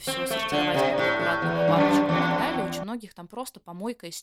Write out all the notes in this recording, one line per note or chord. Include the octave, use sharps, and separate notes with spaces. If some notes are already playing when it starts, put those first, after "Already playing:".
C4
A3
D3
C3
A2
A2
E2
G2
F#2
E2